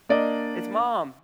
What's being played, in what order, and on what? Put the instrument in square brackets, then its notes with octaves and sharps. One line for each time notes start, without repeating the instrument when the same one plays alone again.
[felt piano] A#3 D4 D5 D#5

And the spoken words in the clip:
It's mom.